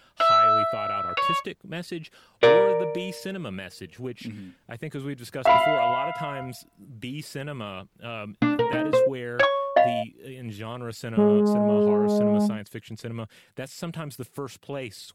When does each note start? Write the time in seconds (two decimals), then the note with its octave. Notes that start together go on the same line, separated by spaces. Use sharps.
0.20 E5
1.17 C#5
2.43 A#4 D5
5.45 E5 F5 B5
8.42 D4
8.59 A#4
8.73 D#4
8.93 C5
9.39 C#5 C#6
9.76 D#5 F5 B5
11.17 G#3